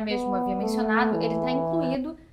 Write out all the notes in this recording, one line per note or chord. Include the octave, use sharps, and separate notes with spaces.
B3
A3
E3